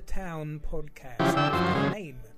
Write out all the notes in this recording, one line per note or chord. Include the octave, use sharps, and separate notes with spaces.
C#3 E3 F3 G4
D3 G5 E6
F#2 F3 C5
C#3 G#3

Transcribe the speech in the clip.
Town podcast. We've got a name,